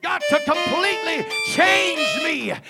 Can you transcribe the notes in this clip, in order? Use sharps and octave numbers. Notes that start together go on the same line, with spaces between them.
D5
F4 D#5
A4
D6
E4 C#5
D#5 E5